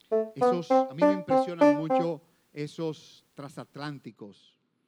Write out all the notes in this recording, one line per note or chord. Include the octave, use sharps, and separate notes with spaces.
A3
B3
C4
D4
C4
D4
C4